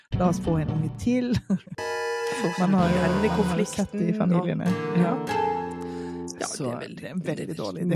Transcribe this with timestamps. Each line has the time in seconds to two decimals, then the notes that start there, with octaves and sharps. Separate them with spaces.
0.12 A1 G#2 B2 F#3
0.24 F#3 G#3 A3 B3
0.44 F1 D#2 C#4 D4
0.68 A#2 D3 F#3 G#3
1.78 F#4 A#4 D#5 G#5 A5 B5
2.78 E2 D3 D#3 A3 F#4 B4 C5
4.66 D3 E3 A#3
5.27 F2 G#4 A4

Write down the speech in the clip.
la oss få en unge til. Man har jo, man har jo sett det i familiene. og- Ja. Ja, Så det er, veldig, det en veldig det er dårlig idé.